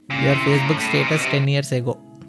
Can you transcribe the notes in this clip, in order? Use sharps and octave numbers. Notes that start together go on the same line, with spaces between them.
A#2
C3
A#2
A2
A2
A#2
B2
C3